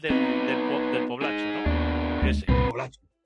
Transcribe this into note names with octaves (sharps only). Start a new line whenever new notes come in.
B3 C4 D#4
D#4 G#4
D#2 B2 D4
D2 G#3
C2 F#2 A#2 C4 B4